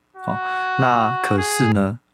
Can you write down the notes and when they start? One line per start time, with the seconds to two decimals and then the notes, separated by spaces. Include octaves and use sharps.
0.17 F#4
1.38 G#4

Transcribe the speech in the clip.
好，那可是呢？